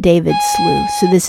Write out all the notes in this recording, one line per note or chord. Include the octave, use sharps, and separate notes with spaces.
G#5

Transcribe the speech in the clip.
David slew. So this